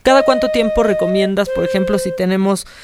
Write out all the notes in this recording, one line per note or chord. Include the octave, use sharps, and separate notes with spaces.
D#5
C5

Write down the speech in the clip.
¿Cada cuánto tiempo recomiendas, por ejemplo, si tenemos,